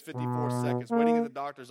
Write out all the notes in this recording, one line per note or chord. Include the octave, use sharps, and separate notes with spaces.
B2
A#3